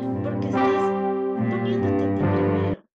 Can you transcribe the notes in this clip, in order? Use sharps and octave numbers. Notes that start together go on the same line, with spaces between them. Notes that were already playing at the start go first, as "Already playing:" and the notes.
Already playing: A#2 G3 C4
G2
G3 C4 G4
A#2
G2
G2 D3 F3 D4